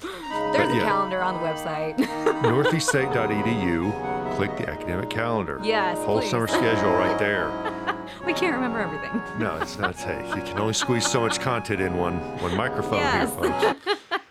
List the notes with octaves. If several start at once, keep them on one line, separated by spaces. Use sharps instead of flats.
A#5
C#3 G#3 D#4 B5
D#3 A#3 D#4
D#3 A#3 D#4 A#5
B5
C#6
C#6
D#2 C#3 F#3 B3 D#6
D#6
B5
A#5
D#2 C#3 F#3 B3 G#5
F#5
E5
D#5
E5
D#5
A#2 G#3 D#4
A#2 G#3 D#4
G#2 F#3 C#4 E4 D#5
G#2 F#3 C#4 E4
E2 B2 F#3 C#4 C#5
D#5
C#5
E2 B2 F#3 C#4
A#2 F#3 C#4 G#5
A#2 F#3 C#4
D#2 C#3 G#3 B3
D#2 C#3 G#3 B3
B2 F#3 C#4 G#5